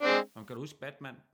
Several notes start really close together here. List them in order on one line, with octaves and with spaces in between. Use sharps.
D4 C4 G#3